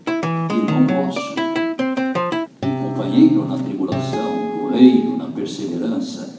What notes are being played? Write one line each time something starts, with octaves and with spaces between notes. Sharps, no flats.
E4
E3
G#3
D#3
F#3
D5
E4
E4
C4
C4
F3
E4
C3
C3
G#4